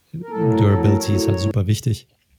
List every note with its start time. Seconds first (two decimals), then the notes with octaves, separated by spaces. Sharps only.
0.23 A#4
0.31 A2 F#3 A4
0.49 A#4
0.65 A2 F#3 A4
0.81 A#4
0.99 A2 F#3 C#5
1.33 A2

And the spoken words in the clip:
Durability ist halt super wichtig